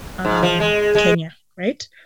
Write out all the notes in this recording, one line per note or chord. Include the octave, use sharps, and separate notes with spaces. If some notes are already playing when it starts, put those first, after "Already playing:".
G#2
F3
G#3
G#3